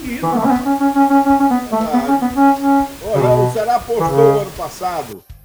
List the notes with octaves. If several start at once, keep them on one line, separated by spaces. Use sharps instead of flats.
E3
B3
A3
C#4
B3
C#4
C#4
C#4
C#4
C#4
C#4
B3
A3
B3
C#4
B3
C#4
C#4
C#3
B2
E3
C#3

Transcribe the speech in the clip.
disso, rapaz. Verdade. Olha, o Ceará apostou o ano passado,